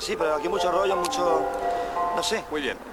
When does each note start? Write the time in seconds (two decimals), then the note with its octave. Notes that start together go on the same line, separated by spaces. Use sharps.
0.02 A4
0.20 D5 A5
0.37 A4
0.55 C5 F5 A5
0.73 C5
0.90 G5 C6
1.08 D4
1.25 G4 C5 F5 B5
1.43 B4
1.61 F5 B5
1.78 B4
1.95 F5 A5 C6